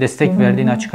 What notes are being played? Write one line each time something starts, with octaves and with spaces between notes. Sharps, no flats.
F#3
G#3
G3
A3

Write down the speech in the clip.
destek verdiğini açık